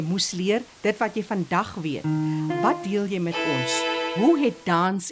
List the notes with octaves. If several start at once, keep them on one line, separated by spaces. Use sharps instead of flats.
D#3
F4
E4 A4 B4